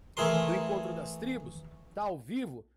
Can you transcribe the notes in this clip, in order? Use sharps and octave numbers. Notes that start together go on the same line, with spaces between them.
E3 A3 E4 G#4 A#4 C6